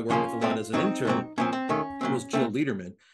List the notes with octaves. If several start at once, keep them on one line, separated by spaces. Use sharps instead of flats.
D#2 C#3 F3 A#3 C#4 F4
A#2 A3 C4
F2 D#3 F#3 C4 D#4
C2 A#2 F#3 C4
A#2 F3 C4 C#4
C4
D#2 D#3 A3 C#4
A#2 F#3 C4
A#2 A3 C4